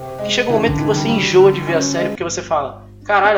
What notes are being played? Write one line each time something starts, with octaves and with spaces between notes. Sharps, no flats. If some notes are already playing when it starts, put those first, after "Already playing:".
Already playing: C3
G#3
C#3 E3
D3
D#3 E3
G3
F#3 G3
D3
C#4
G#3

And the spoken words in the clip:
Que chega um momento que você enjoa de ver a série porque você fala: caralho,